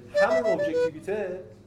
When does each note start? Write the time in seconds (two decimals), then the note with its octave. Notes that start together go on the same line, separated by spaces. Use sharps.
0.15 D5
0.29 E5
0.43 E5
0.58 D5
0.72 B4